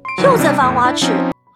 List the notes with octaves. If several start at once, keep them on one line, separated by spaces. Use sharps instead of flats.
C6 D7
B1 D#3 E3 F#3
C3 G3 D4 D#4
E2 A2
D4 E4
F3 C4 C#4 D#4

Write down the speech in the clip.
又在发花痴？